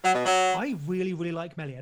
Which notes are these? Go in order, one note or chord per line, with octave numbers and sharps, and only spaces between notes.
F#3
B2
F#3